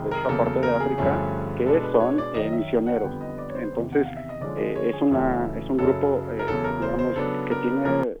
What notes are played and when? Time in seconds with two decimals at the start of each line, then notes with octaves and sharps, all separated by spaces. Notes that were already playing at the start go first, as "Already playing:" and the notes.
Already playing: F2 C3 D#3 G#3
0.11 A#4
0.28 E2 C#3 F#3 A#3 A4
0.46 A4
0.63 A#4
0.80 G#4
0.98 G2 D3 F3 A3 C#4
1.65 B2 G#3 B3 D4 A4
1.83 B4
2.00 C#5
2.18 D5
2.34 F#2 D#3 F#3 D#5
2.53 E5
2.86 F#5
3.03 F2 D3 G3 B3 G5
3.21 D#5
3.38 D5
3.49 C#5
3.55 C5
3.72 E2 C3 D#3
3.92 F#5
4.05 F5
4.16 E5
4.29 D#5
4.41 D3 F3 G#3 C#4 D5
4.58 D#5
4.76 C#5
4.93 G#4
5.10 F#2 C#3 E3 A3
5.79 F#2 C#3 F#3 A4
6.39 A#4
6.47 E2 C#3 F#3 A4
6.64 A#4
6.82 C5
6.99 C5
7.16 C#3 F#3 B3 D4 A4
7.51 A#4
7.85 C#3 F3 A#3 A#4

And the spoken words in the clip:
esta parte de África que son misioneros. ¿no? Entonces, eh, es una es un grupo eh, digamos que tiene